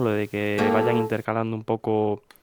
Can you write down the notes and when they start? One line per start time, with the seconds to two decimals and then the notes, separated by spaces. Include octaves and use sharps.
0.58 F#3 G3 A#3 A4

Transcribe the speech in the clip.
Lo de que vayan intercalando un poco